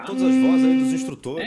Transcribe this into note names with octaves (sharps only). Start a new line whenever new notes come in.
C4